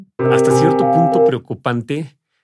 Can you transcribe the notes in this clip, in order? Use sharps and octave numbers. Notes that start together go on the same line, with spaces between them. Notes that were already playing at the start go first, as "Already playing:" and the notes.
C3 A#4
C3 G#5
F5
A#4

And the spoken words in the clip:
hasta cierto punto preocupante,